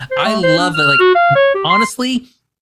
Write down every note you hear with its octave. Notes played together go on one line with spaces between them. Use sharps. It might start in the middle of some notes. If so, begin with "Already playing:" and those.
C5
A3
C5
D4
F6
F#4
F5
C#5
G4
C6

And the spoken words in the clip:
i love that like honestly